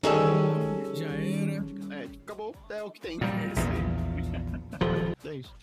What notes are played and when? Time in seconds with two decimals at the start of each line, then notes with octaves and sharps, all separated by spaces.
0.03 D#3 G3 C#4 G#4 A4
3.21 A#2 G3
3.56 A#1 E2 A#2
4.81 D#1 F3